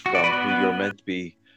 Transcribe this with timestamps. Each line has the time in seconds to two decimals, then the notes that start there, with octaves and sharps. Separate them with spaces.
0.06 F#4
0.15 D5
0.24 B4
0.33 B3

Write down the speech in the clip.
from who you're meant to be